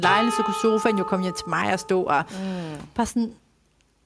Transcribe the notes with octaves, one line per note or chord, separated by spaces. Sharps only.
G#4 A4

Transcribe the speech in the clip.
lejlighed, så kunne sofaen jo komme hjem til mig og stå, og Mm. bare sådan,